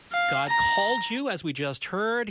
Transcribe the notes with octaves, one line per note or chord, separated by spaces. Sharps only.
F5
A#5